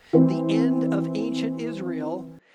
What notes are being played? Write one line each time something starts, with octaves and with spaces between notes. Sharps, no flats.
E3 C4